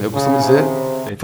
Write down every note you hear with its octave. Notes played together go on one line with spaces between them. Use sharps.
C#3
C3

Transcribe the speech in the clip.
Eu costumo dizer,